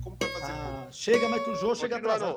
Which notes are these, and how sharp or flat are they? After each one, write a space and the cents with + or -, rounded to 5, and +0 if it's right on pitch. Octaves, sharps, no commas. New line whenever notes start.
C#5 -35
C#5 +15